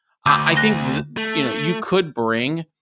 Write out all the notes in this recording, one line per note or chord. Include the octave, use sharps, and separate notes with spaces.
D2 D6 G6
F#6 A#6 G7
A3